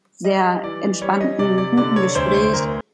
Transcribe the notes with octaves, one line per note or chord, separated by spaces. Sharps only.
G3 D#5
E3 D5
G3 C#5
D#5
C3 D5
D5
D3 D5
C#5
D2 C5
C5
D2 A#4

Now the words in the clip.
sehr entspannten, guten Gespräch